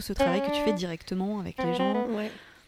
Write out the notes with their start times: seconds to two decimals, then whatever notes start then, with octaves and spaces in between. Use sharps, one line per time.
0.20 C#4
0.27 C4
0.36 C#4
0.48 D4
1.58 C4
1.64 B3
1.79 C4
1.94 B3